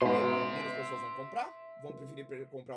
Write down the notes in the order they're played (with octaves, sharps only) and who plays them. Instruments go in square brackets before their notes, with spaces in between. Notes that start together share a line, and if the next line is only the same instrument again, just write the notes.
[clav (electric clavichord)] G#2 B2 [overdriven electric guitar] E5 C6